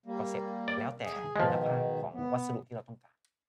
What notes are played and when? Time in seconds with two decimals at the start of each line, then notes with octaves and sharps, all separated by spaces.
0.06 G3 A#3
0.68 D5
1.03 G#4
1.36 G#2 B2 D#3 F3 G#3
2.14 B3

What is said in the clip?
ก็เสร็จแล้วแต่ค่ะคุณภาพของวัสดุที่เราต้องการ